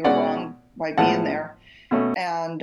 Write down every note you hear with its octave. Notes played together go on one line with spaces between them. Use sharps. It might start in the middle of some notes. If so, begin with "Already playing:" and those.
B2 G#3 C#4 D5 F#5
A2 F3 G#3 B3 F#5 A5
B2 A3 C#4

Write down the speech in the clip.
were wrong by being there. And